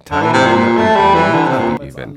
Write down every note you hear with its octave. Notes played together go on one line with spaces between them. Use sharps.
D3
E3
C3
A#2
A#2
A3
G3
E3
D3
C3
A#2